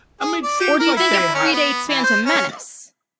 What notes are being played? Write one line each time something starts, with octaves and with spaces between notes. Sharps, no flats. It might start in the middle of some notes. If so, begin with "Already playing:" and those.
G#4
D5
G4
A#4
E4
C#4
B3
E3
C5
C#4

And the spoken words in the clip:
I mean, it seems Or do you like think it had- predates Phantom Menace?